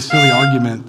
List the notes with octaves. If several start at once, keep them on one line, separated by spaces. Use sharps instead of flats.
F5